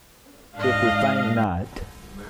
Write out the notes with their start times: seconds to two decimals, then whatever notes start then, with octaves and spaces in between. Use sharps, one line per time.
0.56 G#2 D4 D#5 F5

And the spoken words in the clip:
if we faint not.